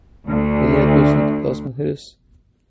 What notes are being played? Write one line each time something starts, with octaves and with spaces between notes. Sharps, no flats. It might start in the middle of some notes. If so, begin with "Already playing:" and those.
D2